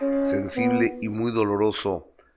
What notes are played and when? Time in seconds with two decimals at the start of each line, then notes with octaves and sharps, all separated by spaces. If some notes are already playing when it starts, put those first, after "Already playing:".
Already playing: C#4
0.56 B3